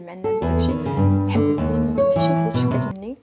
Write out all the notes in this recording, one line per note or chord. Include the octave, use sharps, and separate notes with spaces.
A4
E2
D#3
C#3
G2
D3
D#2
C#5
E3
B2
C3